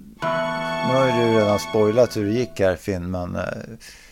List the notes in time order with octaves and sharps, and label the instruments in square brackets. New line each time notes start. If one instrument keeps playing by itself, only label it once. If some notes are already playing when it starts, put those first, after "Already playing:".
[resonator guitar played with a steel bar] E2 [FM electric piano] E5 F#6 [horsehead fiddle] A5 [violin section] C#6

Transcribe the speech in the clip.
nu har ju du redan spoilat hur det gick här Finn, men eh,